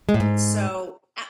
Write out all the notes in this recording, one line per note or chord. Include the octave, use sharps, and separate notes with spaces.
G#3
A2
G#2